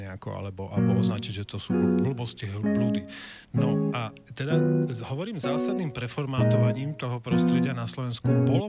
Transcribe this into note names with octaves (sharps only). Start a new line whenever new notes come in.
A#2 F#3 A#3
F#3 B3 F4 G#4
G#3 C#4 G#4 D#5
D#3 G#3 C#4 G#4 C#5
D#3 F#3 B3 F4 B4
B3 F#4 C#5
A#2 G#3 D#4 A#4 D#5
F3 B3 F4
B2 A#3 C#4 G#4 C#5